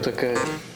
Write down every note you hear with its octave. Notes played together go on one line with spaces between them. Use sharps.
C3
D#3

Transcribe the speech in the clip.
такая